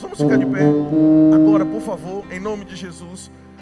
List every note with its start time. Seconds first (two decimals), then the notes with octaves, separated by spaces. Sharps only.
0.19 D3
0.28 C3
0.59 D3
0.91 D#3